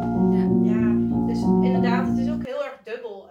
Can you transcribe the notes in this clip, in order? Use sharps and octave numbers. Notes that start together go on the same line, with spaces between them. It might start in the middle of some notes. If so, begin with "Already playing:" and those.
Already playing: A#1 F5
F#3
A#2
A#1
A#1
F#3
A#2 F5
A#1